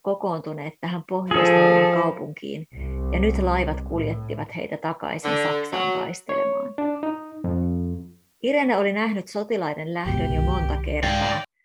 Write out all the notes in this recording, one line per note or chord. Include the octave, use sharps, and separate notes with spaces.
F3 G#4 A4
C2
A2
D3
F#3
C#5
D4
D#4
F2
G1 C#2 B2 G4
C2 D#3
G#2 D5 F5 G5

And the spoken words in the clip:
kokoontuneet tähän Pohjois-Norjan kaupunkiin, ja nyt laivat kuljettivat heitä takaisin Saksaan taistelemaan. Irene oli nähnyt sotilaiden lähdön jo monta kertaa,